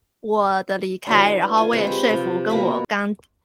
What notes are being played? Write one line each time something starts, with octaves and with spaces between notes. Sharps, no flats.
E3 F#3 D4
F4 G#5
G#3 C4 B4 C#6
G4
C3 F3
B2 A#3 B5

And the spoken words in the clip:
我的离开，然后我也说服跟我刚